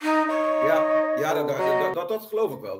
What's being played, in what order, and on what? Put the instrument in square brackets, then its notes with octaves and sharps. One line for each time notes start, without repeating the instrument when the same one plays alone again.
[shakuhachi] D#4
[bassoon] D#4 [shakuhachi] C#5
[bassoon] D3
[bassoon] F#3 [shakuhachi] D#5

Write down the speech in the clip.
ja, ja dat, dat, dat, dat geloof ik wel.